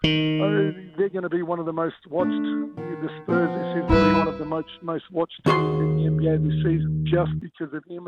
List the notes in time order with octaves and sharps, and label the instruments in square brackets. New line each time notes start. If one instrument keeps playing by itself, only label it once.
[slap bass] D#3
[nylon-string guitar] A3 D4
D#3
F3 B3 C4
[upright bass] G#2 G3 [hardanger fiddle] E4 B4
[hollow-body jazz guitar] D#2 F#4 G#4 C6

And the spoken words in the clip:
uh, they're going to be one of the most watched. The Spurs, this is, will be one of the most most watched teams in the NBA this season just because of him.